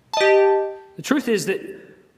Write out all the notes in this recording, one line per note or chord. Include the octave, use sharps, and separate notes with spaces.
G4 D#5 A5